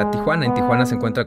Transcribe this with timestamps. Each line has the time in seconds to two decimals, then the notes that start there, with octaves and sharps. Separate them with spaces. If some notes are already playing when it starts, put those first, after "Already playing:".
Already playing: G#3
0.44 B3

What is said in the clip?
a Tijuana. En Tijuana se encuentra